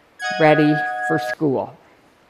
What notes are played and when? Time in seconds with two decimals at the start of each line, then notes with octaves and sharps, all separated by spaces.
0.19 D#5 F#5 G#6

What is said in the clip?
ready for school.